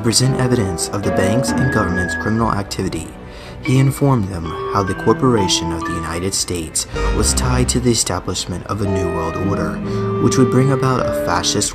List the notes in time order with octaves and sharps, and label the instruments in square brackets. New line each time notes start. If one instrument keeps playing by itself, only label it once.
[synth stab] G#3 [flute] G4
[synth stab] F2 A#3 [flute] C#5
[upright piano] E2 [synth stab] D4 [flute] G#6
[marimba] D#4
[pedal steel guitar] G4 C#6
[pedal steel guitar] E3 [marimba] G6
[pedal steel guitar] E4 [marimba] A5
[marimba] D6 A6
[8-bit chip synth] G1 A#4 D#6
C2
[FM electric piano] G4 E5 A5 [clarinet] D#5
[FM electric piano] E3 D#4 G4 [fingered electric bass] F#3 G#3 B3
[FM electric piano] A2 [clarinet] G4
[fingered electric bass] D2 [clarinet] G#4 [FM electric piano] D5